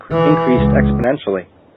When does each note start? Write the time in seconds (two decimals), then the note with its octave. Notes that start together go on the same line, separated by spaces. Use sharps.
0.10 E3
0.55 C#2